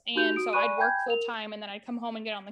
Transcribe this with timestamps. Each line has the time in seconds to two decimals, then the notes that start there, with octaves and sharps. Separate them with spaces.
0.16 D#4 F#4 G4 G6 F7
0.36 F#4 D#6 D7
0.53 D5 G#5 B5 C#6 F#6 D#7
0.78 G5 G#5 B5 G6 G#6
1.08 A#4 F7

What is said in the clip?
And so I'd work full time and then I'd come home and get on the